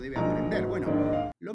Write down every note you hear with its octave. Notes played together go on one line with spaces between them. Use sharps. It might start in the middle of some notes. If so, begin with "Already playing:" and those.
B1 A#2 F3 G#3 D4 A#5
G#2 F#3 B3
A#1 G#2 D#3 A#3 D4
D5
D#5
F5